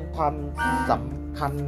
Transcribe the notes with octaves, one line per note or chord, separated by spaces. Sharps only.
D#3 B3 C4 A#5 D6 F#6 G6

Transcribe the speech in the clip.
ความสำคัญ